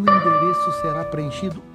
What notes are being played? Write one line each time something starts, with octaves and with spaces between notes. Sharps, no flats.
D5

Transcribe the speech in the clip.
o endereço será preenchido